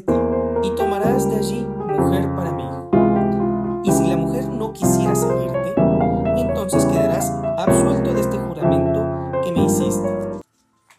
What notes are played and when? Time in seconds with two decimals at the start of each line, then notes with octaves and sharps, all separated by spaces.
0.08 E2 E3 A#3 C5
0.32 C5
0.56 A#4
0.80 G4
1.03 C#2 C#3 G3 A#3
1.80 G#4
1.89 G4
1.98 F2 C#3 F3 F4
2.45 F4
2.92 C#2 C3 E3 G#3 F4
3.16 G4
3.40 F4
3.64 F4
3.87 C#2 C#3 E3 G4
4.82 C2 C3 F3 F4
5.06 G#4
5.22 A#4
5.30 C5
5.54 C#5
5.77 E1 E2 C#3 G3 A#3 E5
6.00 F5
6.25 E5
6.49 C#5
6.72 E2 C#3 E3 G3 C#5
6.96 E5
7.20 F5
7.43 E5
7.67 C#2 C3 F3 A#3 C#5
8.15 C5
8.61 F2 C#3 F3 E5
8.86 E5
9.33 C5
9.56 G#1 G2 F3 A#3 G4
9.80 C5
10.04 C#5